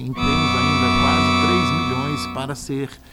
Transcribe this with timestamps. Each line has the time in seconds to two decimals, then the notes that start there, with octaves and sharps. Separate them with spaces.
0.17 F#2 B3 C#6 D6 E6